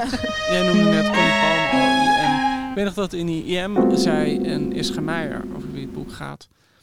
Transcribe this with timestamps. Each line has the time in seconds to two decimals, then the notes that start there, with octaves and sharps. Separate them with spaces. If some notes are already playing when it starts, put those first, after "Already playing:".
0.18 D#5
0.74 G#3
1.14 C#5 E5 A#5
1.73 C4 G#5
2.23 C4 A#5
3.76 G3 A3 B3 C4 F4 F#4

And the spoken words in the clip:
jij noemde net Connie Palme al IM. Ik weet nog dat in die IM zei en Ischa Meijer, over wie het boek gaat,